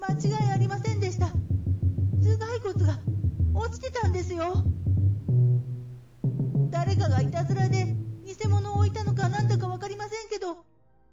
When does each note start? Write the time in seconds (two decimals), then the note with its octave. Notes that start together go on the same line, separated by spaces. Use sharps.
0.09 D3
0.24 C#3
0.40 B2
0.55 A#2
0.87 G#2
1.19 F2
1.35 E2
1.50 F2
1.67 F2
1.83 F2
1.98 F#2
2.13 G2
2.76 G2
3.07 G#2
3.24 E2
3.40 E2
4.03 F2
4.55 F2
4.66 E2
4.87 F#2
4.97 G2
5.29 B2
6.24 C3
6.39 C3
6.55 C#3
6.87 G2
6.97 G#2
7.08 G2
7.18 C#3
7.50 C3
7.59 A#2
7.71 A2
8.44 G2
8.75 F#2
9.07 B2
9.23 A#2
9.39 A#2